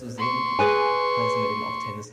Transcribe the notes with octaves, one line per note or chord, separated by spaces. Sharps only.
C6 C#6
G#4 B4 G#5